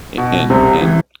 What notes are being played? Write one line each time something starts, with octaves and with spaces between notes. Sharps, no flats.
B2
C2 C3
E3